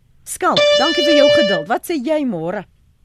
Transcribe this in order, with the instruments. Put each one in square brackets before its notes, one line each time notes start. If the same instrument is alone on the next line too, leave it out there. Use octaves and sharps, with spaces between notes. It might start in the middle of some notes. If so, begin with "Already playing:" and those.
[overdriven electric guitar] D5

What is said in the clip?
Skalk, dankie vir jou geduld. Wat sê jy môre?